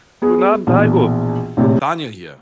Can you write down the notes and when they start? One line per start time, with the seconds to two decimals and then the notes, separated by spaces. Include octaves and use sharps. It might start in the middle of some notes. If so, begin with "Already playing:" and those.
0.22 B3 G#4
0.67 A#1 B2 E3
1.57 A#1 A2 C3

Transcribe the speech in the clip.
Guten Abend, Heiko. Daniel hier.